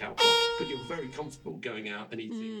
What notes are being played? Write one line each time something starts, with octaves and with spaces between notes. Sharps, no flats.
A#4